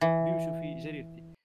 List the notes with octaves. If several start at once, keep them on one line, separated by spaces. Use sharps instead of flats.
E3